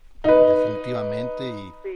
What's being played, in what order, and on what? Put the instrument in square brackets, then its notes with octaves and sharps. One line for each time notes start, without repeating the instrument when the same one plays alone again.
[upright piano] D#4 B4